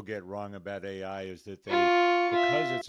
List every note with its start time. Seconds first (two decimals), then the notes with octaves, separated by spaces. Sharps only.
1.69 F4 C#6
2.31 F4 E5